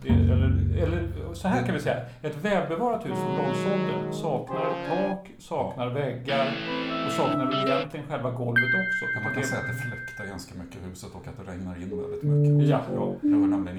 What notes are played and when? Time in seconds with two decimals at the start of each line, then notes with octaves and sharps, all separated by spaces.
0.10 C#2 F#2 A#3
3.08 D#3 F#3 G#3
4.49 C#3 F3 G4 G#4 C5
4.85 D4 G#5
6.29 E3 A3 A#3
6.67 C4 B4
6.90 E5
7.23 D4 E5
7.52 G3 E5
7.67 D3 C4 B4
8.56 G6 C7
11.91 G#4
12.23 D3
12.87 F#1
13.23 D4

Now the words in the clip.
Det, eller, eller så här kan vi säga, ett välbevarat hus från bronsåldern saknar tak, saknar väggar och saknar väl egentligen själva golvet också. Ja, man kan det... säga att det fläktar ganska mycket i huset och att det regnar in väldigt mycket. Också. Ja. Ja, det har nämligen